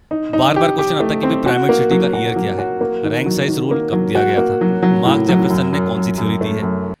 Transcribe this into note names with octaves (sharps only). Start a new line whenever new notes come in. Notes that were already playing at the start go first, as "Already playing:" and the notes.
D#4
D#4
G4
G4
A3
C4
F#4
A#3
F#3
F#4
F#3
F#4
A#3
D#3
F#3
D#3
A#3
F#3
F#4
A#3
F#3
F#3
A2
F#3
F#2
F#2
F#2
F#2
A3
F#2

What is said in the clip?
बार बार क्वेश्चन आता है कि भाई प्राइमेट सिटी का ईयर क्या है? रैंक साइज़ रूल कब दिया गया था? मार्क जेफरसन ने कौन सी थ्योरी दी है?